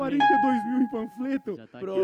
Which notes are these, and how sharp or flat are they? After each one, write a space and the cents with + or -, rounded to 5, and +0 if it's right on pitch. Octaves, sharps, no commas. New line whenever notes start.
G#5 -5